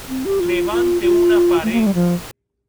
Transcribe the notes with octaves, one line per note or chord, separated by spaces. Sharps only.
C4
G4
F4
F4
F4
A3
A#3
A3
G3
F3